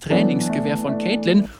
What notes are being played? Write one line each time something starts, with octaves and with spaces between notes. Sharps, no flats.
E3 F#3 B3 D4 A4
A3
A3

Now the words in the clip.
Trainingsgewehr von Caitlin